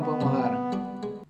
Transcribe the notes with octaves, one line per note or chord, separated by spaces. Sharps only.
B3
C#2 F#2 C3
G3 D4 F#4
G#3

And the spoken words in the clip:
podemos dar?